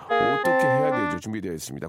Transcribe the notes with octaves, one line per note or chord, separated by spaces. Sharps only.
A#3 G#4
C4 A5
D4